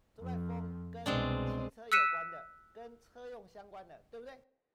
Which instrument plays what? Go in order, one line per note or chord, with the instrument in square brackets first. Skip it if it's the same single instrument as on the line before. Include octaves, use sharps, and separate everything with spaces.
[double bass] F2 F3
[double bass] C2 B2 [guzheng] G#3 C4 D4
[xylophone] E6 F#6 B6 C#7 D#7 E7